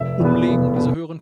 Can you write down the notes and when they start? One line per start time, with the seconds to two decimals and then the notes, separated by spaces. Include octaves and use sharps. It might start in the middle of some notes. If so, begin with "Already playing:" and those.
Already playing: F1 E5
0.20 E2 B2 B3
0.48 F1
0.76 B2 B3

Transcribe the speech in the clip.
umlegen, diese höheren